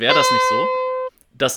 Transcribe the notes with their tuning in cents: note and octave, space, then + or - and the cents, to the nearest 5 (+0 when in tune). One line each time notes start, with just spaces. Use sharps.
C5 -35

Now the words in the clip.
wäre das nicht so. Das